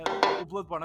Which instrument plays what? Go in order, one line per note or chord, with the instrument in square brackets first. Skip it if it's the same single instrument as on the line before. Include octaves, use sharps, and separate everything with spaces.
[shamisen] G3
G3